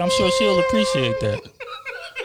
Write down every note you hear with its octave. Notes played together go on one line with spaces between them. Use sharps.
C5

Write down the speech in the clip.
I'm sure she'll appreciate that."